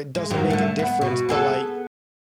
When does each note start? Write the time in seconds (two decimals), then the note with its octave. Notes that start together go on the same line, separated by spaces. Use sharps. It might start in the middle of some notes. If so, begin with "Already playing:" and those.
0.15 G#3
0.30 F#2 D#3 G3
0.50 D3 A3
0.79 B3
1.01 B2
1.29 B3 G#4 A4